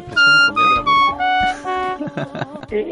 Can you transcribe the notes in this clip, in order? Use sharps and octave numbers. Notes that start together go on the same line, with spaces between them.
F6
D#6
C#6
F#5
F#4